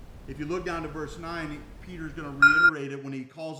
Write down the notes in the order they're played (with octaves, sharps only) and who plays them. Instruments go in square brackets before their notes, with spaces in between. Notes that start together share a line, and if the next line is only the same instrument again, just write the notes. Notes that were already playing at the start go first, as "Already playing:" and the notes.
[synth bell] F6